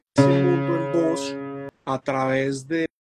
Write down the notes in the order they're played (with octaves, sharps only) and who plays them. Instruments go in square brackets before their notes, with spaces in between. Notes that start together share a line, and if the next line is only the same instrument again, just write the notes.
[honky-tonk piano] C#3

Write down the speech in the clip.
ese mundo en voz a través de